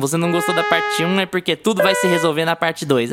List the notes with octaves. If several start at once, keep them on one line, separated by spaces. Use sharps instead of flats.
G#4
B4 D5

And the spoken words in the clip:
Você não gostou da parte 1 é porque tudo vai se resolver na parte 2.